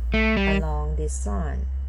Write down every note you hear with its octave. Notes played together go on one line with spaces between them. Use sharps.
A3
G3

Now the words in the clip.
along this sun